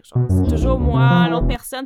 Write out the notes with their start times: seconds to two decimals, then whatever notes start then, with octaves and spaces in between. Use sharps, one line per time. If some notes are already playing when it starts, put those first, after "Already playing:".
0.15 B2
0.29 F#2
0.47 D#2
0.62 A#1
0.80 D2
0.93 C3
1.10 F3
1.24 E3
1.41 E1